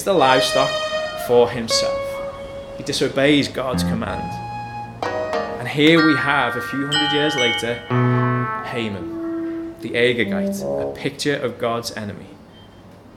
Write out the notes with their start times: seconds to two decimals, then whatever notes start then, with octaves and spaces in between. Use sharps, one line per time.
0.20 D#5
1.70 C#5
3.74 F2
4.07 C2 G#5
4.30 A#2
5.02 G2 D#4 F#4 B4 C#5 D#5 G5
5.33 G#3 A#3 C#4 D#4 D5
5.96 D6 F6 G6 A#6
6.92 G#5 F#6 A#6 F#7 G7
7.38 C#7 F#7 G7
7.90 B2 A3
9.00 E4
10.23 G3
10.57 C#2